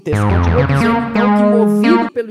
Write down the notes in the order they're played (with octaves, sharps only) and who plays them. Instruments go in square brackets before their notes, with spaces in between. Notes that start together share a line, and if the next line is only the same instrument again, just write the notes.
[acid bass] G#2
F2
E2
C#3
C#3
A#3
G#3
A#3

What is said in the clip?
texto continua dizendo então que, movido pelo